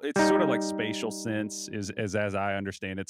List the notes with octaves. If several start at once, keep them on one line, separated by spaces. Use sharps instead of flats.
G3 D#4